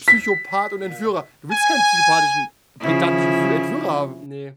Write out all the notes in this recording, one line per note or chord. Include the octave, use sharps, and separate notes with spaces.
B6
G#5
C#3 F3 E4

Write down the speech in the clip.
Psychopath und Entführer. Du willst keinen psychopathischen, pedantischen Fü- Entführer haben. Nee.